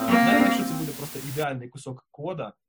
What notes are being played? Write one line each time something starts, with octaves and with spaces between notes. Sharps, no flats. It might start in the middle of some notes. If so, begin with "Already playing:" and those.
Already playing: C4
A#3
D4
C4